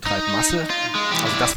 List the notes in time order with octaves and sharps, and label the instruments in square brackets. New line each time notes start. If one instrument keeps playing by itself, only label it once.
[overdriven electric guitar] D#4
F4
G#3
E3 G4
E4 D5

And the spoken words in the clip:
Treibmasse, also das,